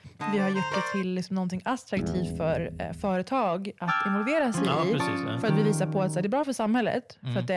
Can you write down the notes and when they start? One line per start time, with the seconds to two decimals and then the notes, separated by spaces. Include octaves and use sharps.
0.21 D3 D#5 A5
0.38 C5 D5
0.55 C5 A#5
0.71 A#4 D5 C#6
1.97 D#1 G#1 E2
3.87 G5 A5 D6 E6 F6 G#6
4.54 F3 C#4
4.99 F4 C#5 D5 A5 C#6 D#6
5.47 D#3 G4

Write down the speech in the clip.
vi har gjort det till liksom någonting attraktivt för eh, företag att involvera sig Ja, i. precis, ja. För att vi visar på att här, det är bra för samhället, för att det